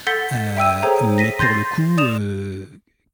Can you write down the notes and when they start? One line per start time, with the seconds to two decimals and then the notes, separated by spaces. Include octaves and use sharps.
0.07 A4 F#5 G6 A6 B6 G7
0.57 E5 G5 E6 D#7
0.83 G#4 A4 C5 C#5 G5 A#5
1.18 A#6 B6 D#7
1.39 C6 G6 A6 A#6 C7
1.97 D5 D#6 E7 F7